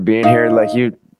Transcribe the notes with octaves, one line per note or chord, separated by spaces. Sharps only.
D#4 F5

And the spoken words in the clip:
being here. Like you,